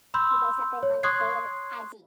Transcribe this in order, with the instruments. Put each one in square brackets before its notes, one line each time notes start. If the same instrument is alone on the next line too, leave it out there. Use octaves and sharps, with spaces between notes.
[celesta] B5 C6 E6 G6
C#5
C6 C#6 D#6 F#6 G#6 C7